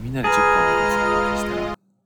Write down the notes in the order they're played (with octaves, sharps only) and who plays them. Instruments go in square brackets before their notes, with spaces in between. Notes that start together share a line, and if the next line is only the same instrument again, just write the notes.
[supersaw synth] G#3 F4 D#5 [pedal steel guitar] G#4 [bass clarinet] B4 [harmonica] A#5 F6